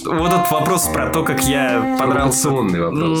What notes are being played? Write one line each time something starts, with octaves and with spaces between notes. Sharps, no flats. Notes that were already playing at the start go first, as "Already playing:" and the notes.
F4
D#2
C4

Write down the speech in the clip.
этот, вот этот вопрос про то, как я подрался. Вопрос.